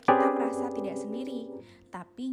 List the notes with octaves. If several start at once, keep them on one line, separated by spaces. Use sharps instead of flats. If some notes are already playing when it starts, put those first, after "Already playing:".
C4 C#4 G4 G#4 B4 D5